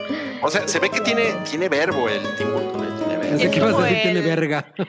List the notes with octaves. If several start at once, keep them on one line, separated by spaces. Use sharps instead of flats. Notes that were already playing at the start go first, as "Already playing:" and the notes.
Already playing: G#3 D5
B3
B3
D#3
D#3 C#5
B3 C5
G#3 E5
G#3 D#5
D#3 D5
B3
B3
D#3
B3 C#5
B3 D5
B3 C#5
A2 G#4
B3 F#4
G#3 E4
A2
D#4
F3
F3 D4
G#3
C#4
A2
C#4
A2